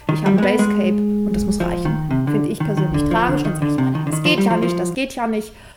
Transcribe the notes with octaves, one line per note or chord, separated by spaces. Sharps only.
D#3
G3
G#3
B3
G#3
F3
D#3
C3
D3
D#3
D#3
D3
F3
D3
D#3
D3
C3
D#3
D3
D#3
F3
G3
F3
F3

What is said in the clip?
ich habe ein Basecape und das muss reichen. Finde ich persönlich tragisch. Dann sage ich mal, ja, das geht ja nicht, das geht ja nicht.